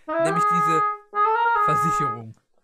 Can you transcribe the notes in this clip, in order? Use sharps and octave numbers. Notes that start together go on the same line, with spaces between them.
D#4
E4
G4
G#4
G#4
A4
A#4
A#4
G#4